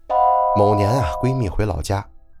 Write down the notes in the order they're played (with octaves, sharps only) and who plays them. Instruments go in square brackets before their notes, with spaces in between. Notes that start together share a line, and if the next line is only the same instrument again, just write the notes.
[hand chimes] C5 D#5 F5 F#5 B5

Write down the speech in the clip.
某年啊，闺蜜回老家，